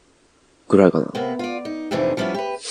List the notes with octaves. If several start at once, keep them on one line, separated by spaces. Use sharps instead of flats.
C3 A#3 B3
F4 D5
D#4
F2 A2 C3 E3 D4 D#4
F3 G3 B3 C#4 E4
G4 B4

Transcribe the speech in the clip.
ぐらいかな。